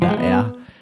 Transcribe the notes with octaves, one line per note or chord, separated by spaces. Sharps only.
F3
G#3
B3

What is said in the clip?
der er